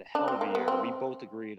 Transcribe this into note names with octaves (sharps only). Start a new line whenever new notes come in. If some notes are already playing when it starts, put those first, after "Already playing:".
D4
C4
A#3
B3
C4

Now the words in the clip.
a hell of a year. We both agreed